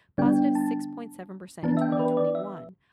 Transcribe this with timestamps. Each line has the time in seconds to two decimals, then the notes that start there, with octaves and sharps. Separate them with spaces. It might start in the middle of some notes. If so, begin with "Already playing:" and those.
0.18 D3 G3 B3 D4 G5
0.55 A5
1.63 E3 B3 D4 A5
1.77 E5
1.82 G5
1.92 D5
1.99 B4
2.17 D5
2.35 E5